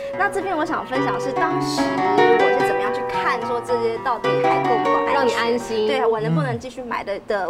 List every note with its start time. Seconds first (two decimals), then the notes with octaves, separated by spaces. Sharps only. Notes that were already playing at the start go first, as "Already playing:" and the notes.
Already playing: C#5
0.13 B2
0.41 B2
0.68 F#3
0.95 C#3 G4 B4
1.23 G3
1.36 D4 F#4
1.50 C#3
1.77 A#2 C#4 E4
1.97 D4 F#4
2.05 A#2
2.18 F#4 A#4
2.32 F#3
2.39 G4 B4
2.59 B2 G4 B4
2.86 B2
3.14 F#3
3.41 A#2
3.69 A#2
3.96 G3
4.24 C#3 G4 B4
4.44 E4 G4
4.51 C#3
4.64 D4 F#4
4.78 G3
4.85 A#4 C#5
5.06 A#2
5.33 A#2
5.60 G3